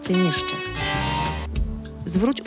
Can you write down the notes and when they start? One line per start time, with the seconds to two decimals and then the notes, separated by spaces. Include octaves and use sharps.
0.14 F#4
0.76 D3 G4
1.01 D#2 A#5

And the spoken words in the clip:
cię niszczy. Zwróć